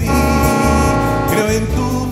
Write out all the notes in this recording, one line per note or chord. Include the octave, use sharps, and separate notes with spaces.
B2 D#3 C#4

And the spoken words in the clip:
ti, creo en tu